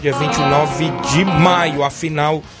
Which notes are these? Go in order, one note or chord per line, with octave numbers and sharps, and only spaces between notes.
F2 C#4
C4
F2 A#3
C#3 C4
C2
F3
C2
C2
C#4
C2 D#4
F3 C4
C#2
C#3